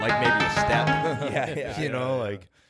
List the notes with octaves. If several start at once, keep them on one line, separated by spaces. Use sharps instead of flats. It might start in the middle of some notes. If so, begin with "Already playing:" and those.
Already playing: A4
G#3
D#4
A4
G#3
D#3
C#4